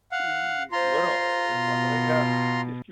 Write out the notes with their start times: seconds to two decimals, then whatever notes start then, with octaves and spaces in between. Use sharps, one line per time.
0.12 F5 F#5
0.72 F4 C5 A#5 C6
1.54 B2